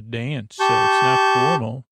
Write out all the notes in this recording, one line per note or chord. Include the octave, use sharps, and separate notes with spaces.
G4 A5 C#6 G6